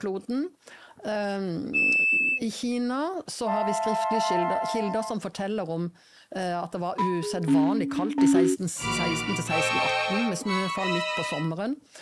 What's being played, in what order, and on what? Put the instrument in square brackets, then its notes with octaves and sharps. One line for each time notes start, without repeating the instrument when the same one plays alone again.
[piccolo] E7
[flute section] E5 F5 A5 C6
[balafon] B5
G#4
C#4
D4
C#4
F#4
[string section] A#1 D#3 F#4 B5 D6 F6
A4 C5 D#5 G5 C#6 E6
B5 C#6 E6
D#5 B5 E6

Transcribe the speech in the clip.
kloden. Eh, I Kina så har vi skriftlige kilder, kilder som forteller om eh, at det var usedvanlig kaldt i 16, 16 til 1618, med snøfall midt på sommeren.